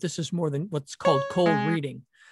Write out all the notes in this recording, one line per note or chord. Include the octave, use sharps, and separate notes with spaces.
C#5
G#3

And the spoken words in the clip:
this is more than what's called cold reading,